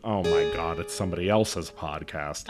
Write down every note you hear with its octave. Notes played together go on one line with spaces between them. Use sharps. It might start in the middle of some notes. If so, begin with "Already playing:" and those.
G#4 D5